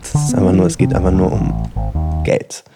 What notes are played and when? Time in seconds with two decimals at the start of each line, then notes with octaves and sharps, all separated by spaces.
0.15 D3
0.29 B3
0.53 E3
0.80 C3
0.94 C#2
1.14 D2
1.34 A1
1.76 G#1
1.95 D#2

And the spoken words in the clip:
Es ist einfach nur, es geht einfach nur um Geld.